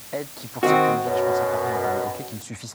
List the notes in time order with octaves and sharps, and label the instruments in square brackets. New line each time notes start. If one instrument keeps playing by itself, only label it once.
[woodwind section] D#3 C4 [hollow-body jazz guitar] F#4
[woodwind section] F#2 B2